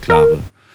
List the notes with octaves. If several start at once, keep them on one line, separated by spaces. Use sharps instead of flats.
A#4